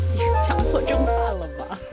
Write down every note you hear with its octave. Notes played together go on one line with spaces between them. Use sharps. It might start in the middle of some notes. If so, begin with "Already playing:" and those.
A#4
D#5 A5
C#2 G#4
D#2
G2 A#2 D3 A3 C4 E4
A#4 F5